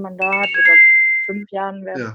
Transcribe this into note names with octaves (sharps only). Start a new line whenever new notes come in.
E7
C#7
F7
G#6
C7